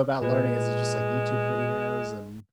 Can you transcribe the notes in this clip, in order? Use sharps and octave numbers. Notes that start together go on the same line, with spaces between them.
A#2 G#3 B4